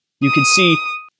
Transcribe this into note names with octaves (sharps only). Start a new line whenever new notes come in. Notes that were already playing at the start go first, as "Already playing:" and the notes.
D#6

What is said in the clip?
you can see